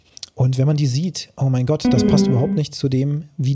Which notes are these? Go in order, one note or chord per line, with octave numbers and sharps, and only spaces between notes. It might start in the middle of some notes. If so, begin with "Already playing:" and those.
B3
G#3
G3